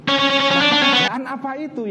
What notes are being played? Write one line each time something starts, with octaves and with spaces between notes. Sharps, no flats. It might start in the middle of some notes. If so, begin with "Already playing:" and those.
C#4
C#4
C#4
C#4
C#4
D4
D4
C#4
B3